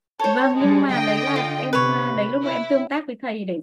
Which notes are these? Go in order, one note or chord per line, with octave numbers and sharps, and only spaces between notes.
A4 C5 C#5
G3 G#3
D3 D#5 G5
F4
C3 B4 C#5
E4